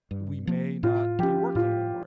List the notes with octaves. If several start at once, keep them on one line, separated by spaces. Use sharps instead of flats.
G2
F3 A#3
A2 F4
F3 C#4 G4
A2 F4